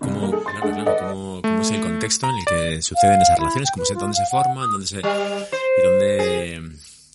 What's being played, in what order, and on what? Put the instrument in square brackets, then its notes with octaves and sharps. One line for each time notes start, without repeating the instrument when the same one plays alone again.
[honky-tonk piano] G1 C2
G3 A#3
G#4 A4
C6 A6
G#3 A3 D4 G#4 F#5
A4 B4 D5 D#5 F#5
[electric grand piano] A3
A#5
D5
[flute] F5
E4
G5
B4
F4
F5
F#5
D#6
[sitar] G3
C5
G#4